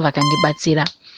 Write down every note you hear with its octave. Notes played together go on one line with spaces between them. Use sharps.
C6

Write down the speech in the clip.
vakandibatsira